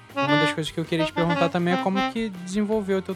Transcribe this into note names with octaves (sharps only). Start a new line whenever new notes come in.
C#4
D4
D#4
D4
D4
C#4
C4
C4